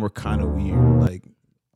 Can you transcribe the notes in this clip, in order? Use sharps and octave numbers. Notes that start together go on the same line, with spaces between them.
D2
D#2 B2